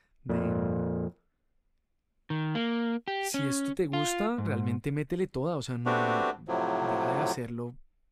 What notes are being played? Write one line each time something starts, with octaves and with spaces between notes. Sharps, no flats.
F2 A#2
D#3
A#3
G4
C#4
F4
G#2
A3 B3 C4 D4 F#4 G4
A2 C3 F3 F#3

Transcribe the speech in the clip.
de mm, si esto te gusta, realmente métele toda, o sea, no, no, deja de hacerlo